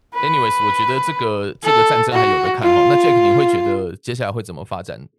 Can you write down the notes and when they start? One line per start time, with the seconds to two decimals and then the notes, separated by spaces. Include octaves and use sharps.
0.15 B4
1.64 A4
2.12 F#4
2.63 F4